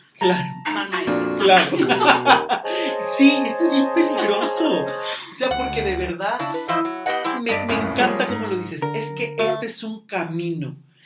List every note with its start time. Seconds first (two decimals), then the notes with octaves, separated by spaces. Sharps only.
0.21 A5 A#5
0.66 D#4
0.92 F#4
1.07 F2 A#2 D4
1.81 B2 G4
2.25 D#2
2.64 G#4 C5 C#5 D#5 G#5 A5
5.51 D2 F#5
6.39 C#3 D4 E4
6.54 B4
6.68 E3 F3 E4 C5 D#5 E5
6.85 F#3
7.06 B3 G4 B4 D#5 F#5
7.24 G3 G#3 C4 E4
7.49 G2 D5 D#5 B6 D7
7.69 G#1 C#2 F#2 A2
7.99 F3 G3 G#3 A#3 G#4 C#5
8.29 G#2
8.82 D3 A#4
9.39 A3 F#4 E5 F5